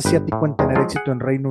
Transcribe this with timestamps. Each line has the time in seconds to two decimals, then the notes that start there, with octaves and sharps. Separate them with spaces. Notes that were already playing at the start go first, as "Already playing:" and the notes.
0.05 G1 B4 G5
0.32 A2
0.59 E2 D#3 G#3
0.75 F3 F#3 G#3 D#4 F4
0.96 G#4 F#5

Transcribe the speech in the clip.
asiático en tener éxito en Reino